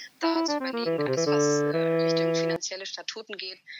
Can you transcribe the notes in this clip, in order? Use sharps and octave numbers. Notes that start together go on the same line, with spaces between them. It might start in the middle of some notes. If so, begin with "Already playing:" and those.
E4
E4
D4
C4
A#3
E3
D3
C3
E3
D3
E3